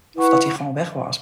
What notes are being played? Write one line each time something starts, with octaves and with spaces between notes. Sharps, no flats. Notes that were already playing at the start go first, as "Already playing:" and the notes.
E4 B4 F#5 C#6